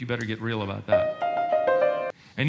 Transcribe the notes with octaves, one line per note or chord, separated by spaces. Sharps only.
D#5
F5
F5
D#5
C5
D5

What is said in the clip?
you better get real about that. And